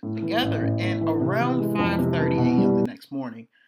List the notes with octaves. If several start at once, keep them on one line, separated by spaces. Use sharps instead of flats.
A2
E3
A1
A1
A2
E3
C3
E3
G#3
F2
C3
E3
B2
G3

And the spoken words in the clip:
together. And around five thirty a.m. the next morning,